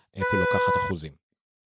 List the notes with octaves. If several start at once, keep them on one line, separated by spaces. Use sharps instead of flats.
B4